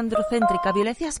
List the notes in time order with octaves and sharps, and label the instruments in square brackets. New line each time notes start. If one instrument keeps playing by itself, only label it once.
[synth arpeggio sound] D#5
[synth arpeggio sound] F5 [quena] C6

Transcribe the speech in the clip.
androcéntrica, violencias